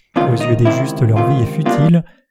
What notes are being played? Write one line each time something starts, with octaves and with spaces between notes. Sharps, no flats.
C#2 C3 D#3 F4
D#4
C#2 C3 D#3 E4
C#2 C3 D#3 F4
B2 G3 A#3 D4 F4